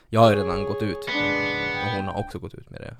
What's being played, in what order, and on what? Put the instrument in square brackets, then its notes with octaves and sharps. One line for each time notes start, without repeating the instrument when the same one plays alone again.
[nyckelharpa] G#4 C#5
[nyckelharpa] G#3 D4 [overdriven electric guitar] B3
[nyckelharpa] G5